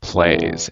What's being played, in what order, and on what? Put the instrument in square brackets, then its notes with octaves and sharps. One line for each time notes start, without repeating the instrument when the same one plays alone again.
[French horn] E2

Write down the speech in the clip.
plays